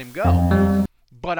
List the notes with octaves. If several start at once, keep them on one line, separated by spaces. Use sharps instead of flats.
F2
G3